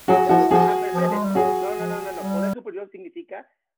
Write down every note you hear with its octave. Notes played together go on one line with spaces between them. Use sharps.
F#3 F#4 G#4
F3 E4 F#4
F3 F#4 G#4
F3
G#3
G3
F#3 F#4 G#4
F3
G3